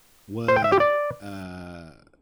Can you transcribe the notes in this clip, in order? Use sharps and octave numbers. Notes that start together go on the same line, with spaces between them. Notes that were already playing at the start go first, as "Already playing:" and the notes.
C5
G5
E5
G4
D5